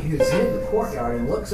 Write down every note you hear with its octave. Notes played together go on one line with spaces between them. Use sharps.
C5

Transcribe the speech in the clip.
who's in the courtyard and looks